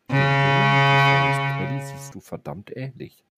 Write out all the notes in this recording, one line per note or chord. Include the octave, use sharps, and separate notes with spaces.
C#3